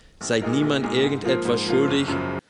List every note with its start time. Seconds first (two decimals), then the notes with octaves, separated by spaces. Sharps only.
0.21 A#1
0.42 A#2 G#3 D#4 A#4
0.62 A#1
0.83 A#2 G#3 D#4 A#4
1.04 G#2
1.25 F3 A#3 F4
1.45 G#2
1.66 F3 A#3 F4
1.88 F#1
2.08 F#2 C#3 F3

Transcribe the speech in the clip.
seid niemand irgendetwas schuldig,